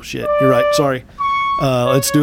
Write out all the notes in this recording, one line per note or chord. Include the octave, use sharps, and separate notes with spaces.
D5
C#6
C#5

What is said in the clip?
shit, you're right. Sorry. Uh, let's do